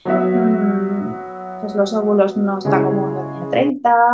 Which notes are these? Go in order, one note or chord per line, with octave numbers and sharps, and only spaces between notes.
F#3 B3 F#4 E5
C#3 G#3 E4 G#4 C#5